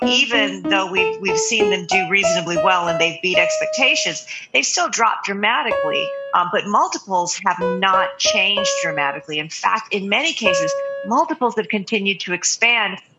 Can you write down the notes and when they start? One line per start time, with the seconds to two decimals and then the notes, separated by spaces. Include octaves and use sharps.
0.02 B3
0.33 C#4
0.64 D#4
0.97 A4
1.28 A4
1.60 G#4
1.91 F#5
2.23 E5
2.56 D#5
2.87 E5
3.34 D#5
5.71 C#5
7.61 B4
7.93 C#5
8.25 D#5
8.57 C#5
10.46 C#5